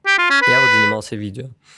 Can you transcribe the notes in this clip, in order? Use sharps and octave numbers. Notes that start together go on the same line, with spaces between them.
G4
F4
C#4
B4